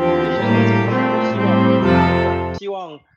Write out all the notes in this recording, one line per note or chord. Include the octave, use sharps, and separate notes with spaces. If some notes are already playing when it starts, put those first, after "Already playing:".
Already playing: E2 D3 F3 C4 G4
A2 G3 A#3
A#2 A3 C4
A2 G3 C4
F2 C3 F3 A4